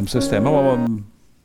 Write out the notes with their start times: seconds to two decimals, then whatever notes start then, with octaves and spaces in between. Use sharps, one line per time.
0.16 D#3 C#4
0.31 F#3
0.48 C#4 D#4
0.64 D#3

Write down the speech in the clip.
systemet,